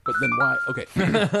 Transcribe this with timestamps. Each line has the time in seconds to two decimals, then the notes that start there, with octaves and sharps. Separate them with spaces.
0.06 E6
0.15 F#6
0.23 D7
0.32 D6
0.40 F6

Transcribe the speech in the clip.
But then why? Okay,